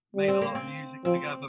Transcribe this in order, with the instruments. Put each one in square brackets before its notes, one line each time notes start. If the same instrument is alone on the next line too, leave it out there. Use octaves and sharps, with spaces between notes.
[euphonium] G3
[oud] C4
A#3
C4
[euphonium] F3 [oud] C4